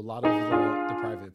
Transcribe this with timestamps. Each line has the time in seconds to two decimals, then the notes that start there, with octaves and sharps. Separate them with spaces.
0.23 D#4 G#4
0.51 D4 F4 G#4